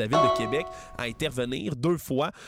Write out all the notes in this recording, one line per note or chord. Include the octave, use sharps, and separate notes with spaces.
F#4 E5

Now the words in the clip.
la ville de Québec, à intervenir deux fois.